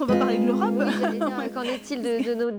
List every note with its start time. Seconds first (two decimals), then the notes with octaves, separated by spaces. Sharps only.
0.08 G#3 C4 F4 A#4 B4